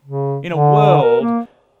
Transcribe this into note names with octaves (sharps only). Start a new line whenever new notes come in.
C#3
D3
A#4
A#3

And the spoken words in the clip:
in a world,